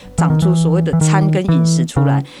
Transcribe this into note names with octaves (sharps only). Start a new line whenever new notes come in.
E3
D#3
E3
E3
D#3
E3
C#3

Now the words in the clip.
长出所谓的餐跟饮食出来。